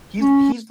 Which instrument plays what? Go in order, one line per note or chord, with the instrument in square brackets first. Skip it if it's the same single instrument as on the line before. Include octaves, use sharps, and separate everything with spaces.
[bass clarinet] C#4